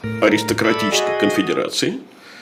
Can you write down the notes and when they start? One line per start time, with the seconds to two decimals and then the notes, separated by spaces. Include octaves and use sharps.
0.04 A2 A#4
0.64 A4 D5 E5 B5
0.92 F#4 G#4 D#5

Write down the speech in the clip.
аристократической конфедерации,